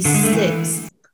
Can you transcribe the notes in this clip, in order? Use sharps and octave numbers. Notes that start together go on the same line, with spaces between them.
D3
G#3
A3
E3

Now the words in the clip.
six.